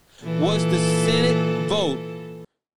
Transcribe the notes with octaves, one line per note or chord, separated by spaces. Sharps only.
A#2 E3 A4